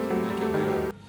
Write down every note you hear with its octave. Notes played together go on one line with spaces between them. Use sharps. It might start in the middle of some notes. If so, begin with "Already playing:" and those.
Already playing: G3 A3 A#3 C4
F#3 A3
G3
A3
D#3 G3